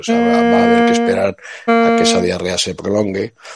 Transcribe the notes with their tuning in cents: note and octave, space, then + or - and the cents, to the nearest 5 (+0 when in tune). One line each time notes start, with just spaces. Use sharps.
A#3 +10
A#3 -20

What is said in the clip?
O sea, va, a haber que esperar a que esa diarrea se prolongue,